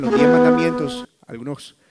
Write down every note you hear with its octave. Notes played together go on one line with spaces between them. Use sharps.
A#3
G#4
B3